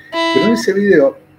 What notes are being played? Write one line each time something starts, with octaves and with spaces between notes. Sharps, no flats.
E4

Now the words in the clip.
Pero en ese video